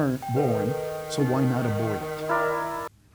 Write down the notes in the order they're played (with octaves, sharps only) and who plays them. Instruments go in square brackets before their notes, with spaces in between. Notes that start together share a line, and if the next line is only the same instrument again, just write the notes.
[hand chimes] G5
[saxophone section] D#3 [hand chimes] A4 B4
[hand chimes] D#4
[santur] E4 A#4 D5